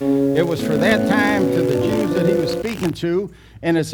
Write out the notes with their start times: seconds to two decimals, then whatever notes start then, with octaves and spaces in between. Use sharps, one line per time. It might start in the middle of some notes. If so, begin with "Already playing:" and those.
Already playing: C#3 C#4
0.58 A2 B3
0.79 B3
0.97 C#4
1.09 C#4
1.16 B3
1.35 B2 C#4
1.73 D4
1.81 F4
1.90 D4
2.11 F3 B4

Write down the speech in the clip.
It was for that time to the Jews that he was speaking to, and it's